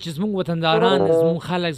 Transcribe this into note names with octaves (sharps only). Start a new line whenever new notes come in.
A3
A#3
C#3
G2
E3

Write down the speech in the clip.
چې زموږ وطنداران، زموږ خلک،